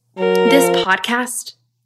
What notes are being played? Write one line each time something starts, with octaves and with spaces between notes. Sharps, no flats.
F#3 A#4
F3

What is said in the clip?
this podcast